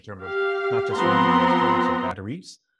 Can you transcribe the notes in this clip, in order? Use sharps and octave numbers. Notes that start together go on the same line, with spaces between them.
G4 F5
F3 B3 C4 A#5 C6